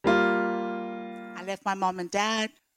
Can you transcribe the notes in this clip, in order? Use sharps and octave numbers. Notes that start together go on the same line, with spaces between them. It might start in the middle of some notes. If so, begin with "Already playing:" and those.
G3 A#3 F4